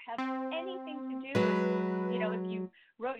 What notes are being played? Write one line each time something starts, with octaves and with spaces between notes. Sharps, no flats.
C4
F#3 G#3 B4